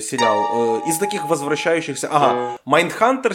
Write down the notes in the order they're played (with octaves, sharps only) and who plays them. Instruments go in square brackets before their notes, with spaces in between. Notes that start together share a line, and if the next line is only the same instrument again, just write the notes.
[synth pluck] D5 A#5 [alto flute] G#5
[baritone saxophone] B2 [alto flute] G#5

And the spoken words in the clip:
сериал. Э, из таких возвращающихся... Ага, Майндхантер